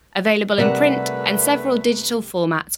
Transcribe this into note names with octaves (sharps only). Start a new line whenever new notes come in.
C3 G3 A3 A#4 B4 D5 E5 F#5